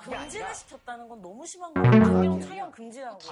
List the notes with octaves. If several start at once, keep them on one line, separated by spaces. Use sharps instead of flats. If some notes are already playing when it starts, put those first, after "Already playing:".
F#2
B2
A3
F#2